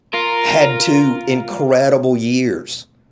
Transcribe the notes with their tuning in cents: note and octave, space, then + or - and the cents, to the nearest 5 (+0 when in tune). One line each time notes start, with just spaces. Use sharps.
F4 +0 A#4 +0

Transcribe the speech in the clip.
Had two incredible years.